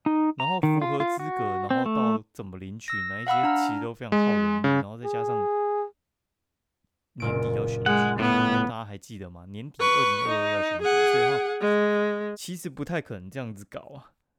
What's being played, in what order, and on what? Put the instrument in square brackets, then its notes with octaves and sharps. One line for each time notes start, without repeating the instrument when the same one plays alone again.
[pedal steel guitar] D#4
A#5
D#3
F4
F4
F#4
C4
A3
[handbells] E6 A#6
F5 F#5 B5 E6
D4 A#5 F6
[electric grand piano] G#3
C#3
[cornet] G#4
[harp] F#1 A#2 D7
[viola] G#3 [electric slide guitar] F#5
[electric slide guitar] A2 [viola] B3
[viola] B4 C#6
D#4
G#4 F#5
G#3